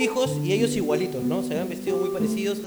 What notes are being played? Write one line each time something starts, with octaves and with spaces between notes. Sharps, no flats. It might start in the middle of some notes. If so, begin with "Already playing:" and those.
Already playing: A4
D3
B3
F#4
B3
G3
G4
A3